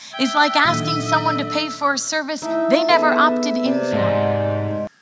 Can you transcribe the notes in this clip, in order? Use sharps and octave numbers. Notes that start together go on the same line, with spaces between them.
E5 G5 G#6
A#2 D#3 F#3 D4 A4 D#5
A3 D#4 E4 E5
B3 G#4 A4 B4
C3 D5
G#2 A3 D#5 C6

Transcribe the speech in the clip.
is like asking someone to pay for a service they never opted in for.